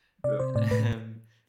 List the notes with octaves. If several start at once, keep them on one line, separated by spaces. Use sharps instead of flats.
C3 D5
C3 C5
A2 D5
A2 B4